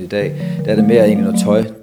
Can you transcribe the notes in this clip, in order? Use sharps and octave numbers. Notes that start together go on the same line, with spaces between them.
D3
F3
D3
A3
F#3
A3
F#3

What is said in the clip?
i dag. Der er det mere egentlig noget tøj,